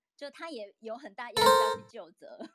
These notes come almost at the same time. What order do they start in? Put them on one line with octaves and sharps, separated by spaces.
A4 A#4 C5